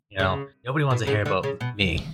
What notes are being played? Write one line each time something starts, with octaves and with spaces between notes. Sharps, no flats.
C#3
B2
C#3
D3
C#3
B2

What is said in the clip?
You know, nobody wants to hear about me.